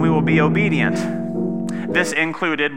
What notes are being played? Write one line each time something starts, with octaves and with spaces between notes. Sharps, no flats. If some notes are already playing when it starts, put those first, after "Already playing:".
Already playing: D#2 C#3 E3 B3
D#2 C#3 E3 B3
F#3 A#3 E4
F#3 A#3 E4
G#3 D#4 G#4 B4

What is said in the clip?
we will be obedient. This included,